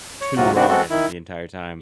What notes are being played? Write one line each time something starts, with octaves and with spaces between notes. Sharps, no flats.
C#5
D2 G#2 C3 F#3 F4 F#4
C3 D#3 B3 C4 D4 F#4
G#3 B3 C4 F#4 A4
D#3 E4